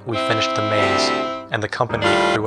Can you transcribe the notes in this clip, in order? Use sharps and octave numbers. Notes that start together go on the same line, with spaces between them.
C4 E4
D2 C3 G3
A2 G3 D4 F4